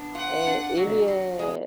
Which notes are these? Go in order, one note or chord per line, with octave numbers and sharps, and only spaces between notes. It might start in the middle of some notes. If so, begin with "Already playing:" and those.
Already playing: B3 D4
F4 F#5
D4
F#3
F#3
G#3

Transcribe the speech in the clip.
É, ele é.